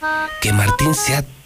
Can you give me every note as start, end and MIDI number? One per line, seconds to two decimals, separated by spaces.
0.02 0.26 63
0.27 0.43 75
0.47 0.63 78
0.66 0.75 71
0.78 0.94 72
0.97 1.18 68